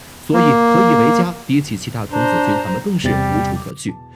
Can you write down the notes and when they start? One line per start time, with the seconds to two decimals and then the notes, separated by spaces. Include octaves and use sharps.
0.33 A#3
2.12 D4 C5 A#5
3.04 E2 C3 G3 A6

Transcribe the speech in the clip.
所以何以为家？比起其他童子军，他们更是无处可去。